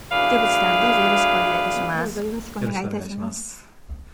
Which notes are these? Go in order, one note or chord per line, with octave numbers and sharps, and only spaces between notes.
D2 E3 G#4 B4 D5 F5